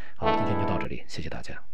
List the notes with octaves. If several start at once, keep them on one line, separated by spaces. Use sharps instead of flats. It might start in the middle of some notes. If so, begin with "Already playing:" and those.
D3 G#3 A3 B3 E4 A4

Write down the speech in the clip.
好，今天就到这里，谢谢大家。